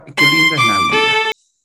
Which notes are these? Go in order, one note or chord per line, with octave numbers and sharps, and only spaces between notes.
C6
D6
A4